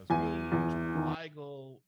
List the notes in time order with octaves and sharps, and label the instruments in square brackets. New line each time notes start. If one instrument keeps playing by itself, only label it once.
[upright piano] E2 G#5
E2
D#3